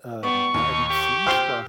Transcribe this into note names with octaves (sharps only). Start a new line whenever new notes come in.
G3 B3 C#6
D#2 D#4
G4
C5 G5 E6 F6 C7 G7